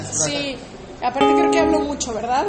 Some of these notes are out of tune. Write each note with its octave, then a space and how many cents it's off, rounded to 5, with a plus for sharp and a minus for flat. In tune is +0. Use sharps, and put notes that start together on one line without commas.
C#4 +5 G#4 +0